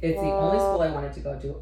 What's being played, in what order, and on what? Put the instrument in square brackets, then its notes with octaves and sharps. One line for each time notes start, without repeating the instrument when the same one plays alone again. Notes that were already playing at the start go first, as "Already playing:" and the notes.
[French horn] G3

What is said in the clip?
It's the only school I wanted to go to.